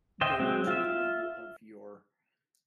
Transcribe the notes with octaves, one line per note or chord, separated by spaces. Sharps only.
C5 D#5 E5 G5
F#3 G#3 C4
F4 E5